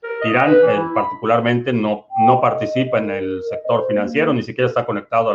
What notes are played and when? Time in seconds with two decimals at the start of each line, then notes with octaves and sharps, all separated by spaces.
0.04 A#4
0.21 D#5
0.46 B4
0.62 E3
0.77 E4
0.95 B5
2.11 G5
2.36 D#5
3.02 A#4
3.50 D#5
3.67 C5
3.96 A#3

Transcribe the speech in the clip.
Irán eh, particularmente no, no participa en el sector financiero, ni siquiera está conectado a